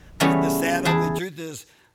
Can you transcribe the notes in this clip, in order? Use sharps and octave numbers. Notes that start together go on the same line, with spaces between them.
C#3 E3 G3 A3 B3 C#4
E2 E4 G#4 G5 A5